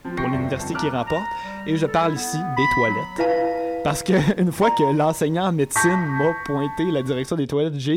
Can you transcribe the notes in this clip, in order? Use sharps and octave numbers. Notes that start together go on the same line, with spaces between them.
F3 C4
G5 C#6 G6 A#6 C7 C#7
G1 D5 E5
F2 A5
A5 A#5 D6 F6 F#6
A#5
G3
A4
E4
B3
B5
F#3
E4 B4 F5 A5
E4 D5 G#5 A#5 C6
A5 C#6 G6 A#6 B6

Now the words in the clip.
pour l'université qui remporte. Et je parle ici des toilettes. Parce que une fois que l'enseignant en médecine m'a pointé la direction des toilettes, j'ai